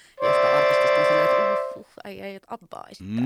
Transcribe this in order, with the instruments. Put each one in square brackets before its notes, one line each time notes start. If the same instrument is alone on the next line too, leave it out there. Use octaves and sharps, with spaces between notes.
[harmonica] C5 D5 E5